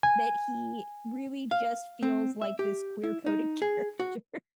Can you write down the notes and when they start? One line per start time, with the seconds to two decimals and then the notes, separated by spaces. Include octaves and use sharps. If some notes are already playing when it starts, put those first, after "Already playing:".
0.03 G#5
1.51 F5
2.03 C4
2.41 E5
2.59 G4
3.04 E4
3.26 D#4
3.62 G#4
4.00 F#4